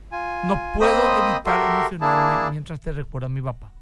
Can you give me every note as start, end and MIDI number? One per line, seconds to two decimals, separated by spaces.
0.12 0.77 65
0.12 0.77 80
0.81 1.37 58
0.81 1.37 60
0.81 1.37 72
0.81 1.37 75
0.81 1.37 83
0.81 1.37 87
1.46 1.86 66
1.46 1.86 67
1.46 1.86 69
1.46 1.86 70
1.46 1.86 76
1.46 1.86 84
2.01 2.48 58
2.01 2.48 62
2.01 2.48 64
2.01 2.48 68
2.01 2.48 81